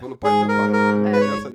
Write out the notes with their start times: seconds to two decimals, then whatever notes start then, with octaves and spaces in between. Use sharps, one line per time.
0.24 G#2 G#4
0.49 A#4
0.73 A#4
1.13 B4
1.21 C#5